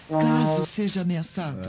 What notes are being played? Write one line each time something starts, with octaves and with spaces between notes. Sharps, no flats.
D#3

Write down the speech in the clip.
caso seja ameaçado?